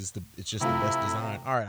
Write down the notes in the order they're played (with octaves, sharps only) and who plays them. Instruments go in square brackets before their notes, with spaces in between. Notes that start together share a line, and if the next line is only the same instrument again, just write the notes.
[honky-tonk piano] C3 A3 F4 [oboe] E4